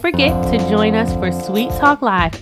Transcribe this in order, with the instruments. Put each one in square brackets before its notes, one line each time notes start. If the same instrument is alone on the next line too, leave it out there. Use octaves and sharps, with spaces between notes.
[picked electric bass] F2 [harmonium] D3 F3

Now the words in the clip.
forget to join us for Sweet Talk Live